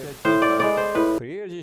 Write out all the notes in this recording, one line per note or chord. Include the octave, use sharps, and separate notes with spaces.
A2 C5
D5
G#3 B3 D5
C5
A2 B4